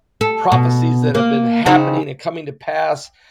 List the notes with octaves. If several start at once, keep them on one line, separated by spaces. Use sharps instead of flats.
A4
B2
A#3
C#3 C4 D#4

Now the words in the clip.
prophecies that have been happening and coming to pass